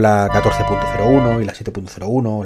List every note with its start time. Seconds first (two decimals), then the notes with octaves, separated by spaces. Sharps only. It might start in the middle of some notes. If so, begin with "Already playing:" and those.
0.27 G1 D5 F5 B5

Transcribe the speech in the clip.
la 14.01 y la 7.01,